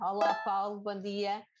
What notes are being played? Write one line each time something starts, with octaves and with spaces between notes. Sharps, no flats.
E5 G#5 A5